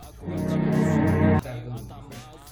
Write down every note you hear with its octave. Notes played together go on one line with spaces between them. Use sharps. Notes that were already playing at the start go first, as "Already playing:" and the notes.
F#2 D#3 A3